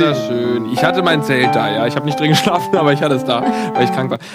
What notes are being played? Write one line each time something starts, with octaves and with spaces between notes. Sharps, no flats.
A2 D#5
A2
C4 F#5
A3
D3 G5
D3
C4 G5
G5
G3
A5
D3 G5
C4
A3 F#5
F#3 G5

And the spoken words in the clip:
Wunderschön. Ich hatte mein Zelt da, ja. Ich habe nicht drin geschlafen, aber ich hatte es da, weil ich krank war.